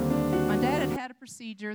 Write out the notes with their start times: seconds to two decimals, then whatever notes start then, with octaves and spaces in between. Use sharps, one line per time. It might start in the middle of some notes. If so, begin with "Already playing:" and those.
Already playing: D#2 D3 G3 A#3 C4
0.10 D4
0.33 F#4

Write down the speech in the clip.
my dad had had a procedure.